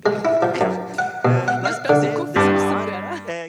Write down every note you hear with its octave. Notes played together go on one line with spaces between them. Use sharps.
G#3
E4
F3
F#2
F#5
B2
F#5
F5
D3
G2